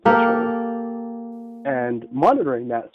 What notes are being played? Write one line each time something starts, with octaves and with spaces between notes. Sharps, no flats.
A#3 G4 A4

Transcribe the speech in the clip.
threshold, and monitoring that